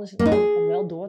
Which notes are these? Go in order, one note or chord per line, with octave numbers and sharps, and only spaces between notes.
A#3
D#4
G#4